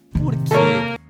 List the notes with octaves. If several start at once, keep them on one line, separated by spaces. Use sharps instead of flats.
A2 C3 D#3
A#3 A4 A#4 C#5